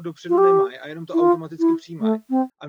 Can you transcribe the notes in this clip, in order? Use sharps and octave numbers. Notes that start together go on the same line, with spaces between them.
F4
G4
E4
F4
E4
A3
C4